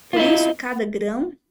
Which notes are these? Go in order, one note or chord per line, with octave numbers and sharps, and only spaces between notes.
E4 F4 D#5